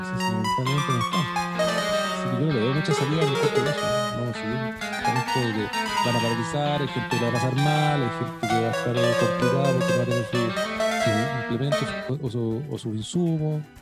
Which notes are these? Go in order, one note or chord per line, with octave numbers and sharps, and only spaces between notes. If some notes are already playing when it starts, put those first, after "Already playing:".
Already playing: F#3
A#5
B5
F3 C6
D6
D6
C#6
F3 C6
G#5
A#3 D#5
A3 D5
G#3 D#5
G3
F#3
G3
F#3
G3
G#4
E3 A4
F3
G#4
F#3
A#4
G#3 A4
G#4
D5
D#5
A3
G#3 F5
G5
B3
A#3 G#5
A5
B3 A#5
C4
C4
B3
A3 A#5
G#3 B5
A#5
F3
E3
F3
F3
E3 A5
G#5
E3 G5
F3
E3
F5
E3 F#5
C#5
F3 C#5
D5
C#5
C5
B4
C5
C#5
C5
C#5
F#3 D5
G3
D#5
A3
A3 E5
F5
A#3 E5
A3 D#5
G3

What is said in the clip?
lamentablemente no está. Así que yo no le veo mucha salida en el corto plazo. Vamos a seguir con esto de que van a paralizar, hay gente que lo va a pasar mal, hay gente que va a estar complicada porque no va a tener sus implementos o, sus insumos.